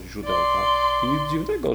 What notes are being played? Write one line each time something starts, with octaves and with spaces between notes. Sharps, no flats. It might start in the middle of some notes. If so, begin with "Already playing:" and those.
D5 C6